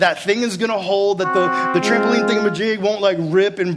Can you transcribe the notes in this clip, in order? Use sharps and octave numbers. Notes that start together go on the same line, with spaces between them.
C4 F#4
G#3 F4